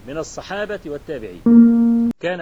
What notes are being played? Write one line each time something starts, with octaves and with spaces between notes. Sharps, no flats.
A#3